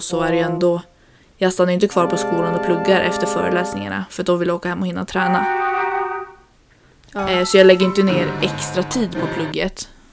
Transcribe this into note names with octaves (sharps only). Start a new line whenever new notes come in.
F3
C3 G#3 D5 F5 A5
F#4 G4 A#5 D#6
F#5 G#5
A5 E6 B6
G3 C6 E6 C#7
G#2 D3 D#3 F#3 G3
G1 G#2
A1 C3 D#3 F3